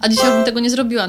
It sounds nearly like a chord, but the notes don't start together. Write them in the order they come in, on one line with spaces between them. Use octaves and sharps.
C5 G4 E5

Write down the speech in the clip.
a dzisiaj już bym tego nie zrobiła.